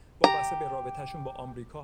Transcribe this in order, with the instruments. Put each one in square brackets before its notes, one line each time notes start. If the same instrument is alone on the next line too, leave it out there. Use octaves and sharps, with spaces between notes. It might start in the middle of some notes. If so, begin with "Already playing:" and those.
[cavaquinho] G4 [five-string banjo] A#5